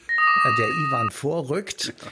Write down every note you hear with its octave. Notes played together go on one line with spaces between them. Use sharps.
A#6
D#6
D6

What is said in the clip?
der Iwan vorrückt.